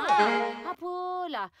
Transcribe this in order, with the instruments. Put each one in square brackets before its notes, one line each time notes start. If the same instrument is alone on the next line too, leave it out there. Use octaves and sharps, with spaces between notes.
[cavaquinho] G#5
[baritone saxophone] G#3
A#3